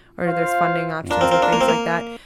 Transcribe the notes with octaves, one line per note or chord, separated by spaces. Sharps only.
F4 C5 F5
D4 F4 A#4 F5
C4
C4
D4
A#3
C4
A#3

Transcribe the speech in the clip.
or there's funding options and things like that.